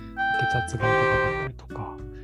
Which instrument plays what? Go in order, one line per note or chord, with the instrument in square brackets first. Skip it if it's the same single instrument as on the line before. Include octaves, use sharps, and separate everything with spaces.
[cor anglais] G5
[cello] D#3 G4 [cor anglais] C5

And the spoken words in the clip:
血圧が高かったりとか、